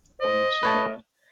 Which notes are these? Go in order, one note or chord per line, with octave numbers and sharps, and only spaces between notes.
C5 D#5
A3 B4 C#5 A5